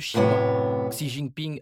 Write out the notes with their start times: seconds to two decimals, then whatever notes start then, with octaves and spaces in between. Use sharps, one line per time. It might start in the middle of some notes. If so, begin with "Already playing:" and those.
0.14 F#2 A2 C3 B3 C#5